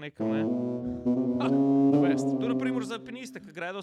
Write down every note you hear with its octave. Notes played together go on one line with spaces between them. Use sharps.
A2
B2
B2
C3
B2
C3
C#3
D3
C#3
C3
C#3
C3